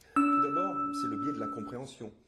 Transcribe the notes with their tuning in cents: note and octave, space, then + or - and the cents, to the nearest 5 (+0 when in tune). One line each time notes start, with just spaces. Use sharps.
D4 -45 E6 +0